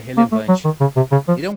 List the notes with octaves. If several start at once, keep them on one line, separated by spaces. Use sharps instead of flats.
A#3
A3
F#3
D#3
C#3
C3
C#3
F3